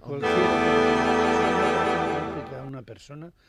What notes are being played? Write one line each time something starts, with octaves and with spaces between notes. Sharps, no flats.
E2 G3 A3 B3 A4 D5